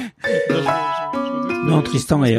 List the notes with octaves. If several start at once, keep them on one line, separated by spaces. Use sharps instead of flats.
A#4 B4 C#5 A6
C#3
E5 F#5 G#5 B5
B3 C#4 D6
F4 D#7